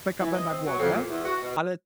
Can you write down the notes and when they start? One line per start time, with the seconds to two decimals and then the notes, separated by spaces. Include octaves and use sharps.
0.20 E3
0.33 D#5
0.50 C4
0.65 F#3
0.78 F2
0.91 A#2
1.07 E2
1.25 F#4
1.42 B2